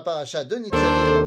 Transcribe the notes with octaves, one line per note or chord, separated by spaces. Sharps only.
D#2 D4 A4 C5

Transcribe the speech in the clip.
paracha de Nitzavim dans le